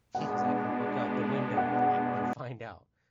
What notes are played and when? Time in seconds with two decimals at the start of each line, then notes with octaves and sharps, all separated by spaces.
0.15 B2 G#3 B3 D4 F#5
1.57 F#5